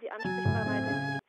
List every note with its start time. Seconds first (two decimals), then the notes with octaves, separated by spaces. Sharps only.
0.19 A5
0.24 F#3 G#5
0.45 A2
0.66 C4
0.87 C#3